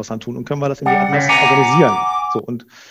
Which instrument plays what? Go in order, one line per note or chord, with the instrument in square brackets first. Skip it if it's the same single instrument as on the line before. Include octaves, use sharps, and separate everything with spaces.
[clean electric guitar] G3 [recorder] F#5
[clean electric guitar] C#3
[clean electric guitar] F#5 G#5 A#5 [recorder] D6